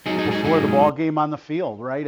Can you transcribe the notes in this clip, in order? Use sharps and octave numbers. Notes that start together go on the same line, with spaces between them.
F#3 D#4 G#4
D#4 G#4
G#2
D#4 G#4
F#3 D#4 G#4
G#2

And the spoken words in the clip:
before the ball game on the field, right?